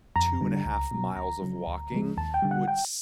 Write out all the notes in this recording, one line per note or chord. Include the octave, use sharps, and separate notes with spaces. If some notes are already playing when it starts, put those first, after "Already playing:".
F2 A#5
D3 G3
C#2
B2 F#3
D2 A#5
C#3 F#3
D2
C#3 F3 G#3
D#2 A5
G5
D3 G3
F#5
G5